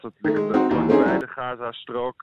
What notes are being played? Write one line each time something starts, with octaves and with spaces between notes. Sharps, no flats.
D#3 A3
G#3
C4 D#4 F#4
D#2 E3
A3 C4 C#4 D#4 G#4
F#3 G3 E4